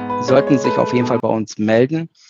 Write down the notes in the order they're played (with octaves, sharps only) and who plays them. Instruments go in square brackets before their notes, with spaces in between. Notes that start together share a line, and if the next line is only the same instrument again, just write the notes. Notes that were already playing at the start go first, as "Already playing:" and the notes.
Already playing: [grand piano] G#2 B3
B4
G#3 C#5
C#5
A3 B4
B2